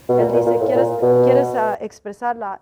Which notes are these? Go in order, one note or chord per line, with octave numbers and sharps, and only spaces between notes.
B2
A#2
A#2
A#2
A2
A#2
B2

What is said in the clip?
Él dice, ¿quieres, quieres ah, expresar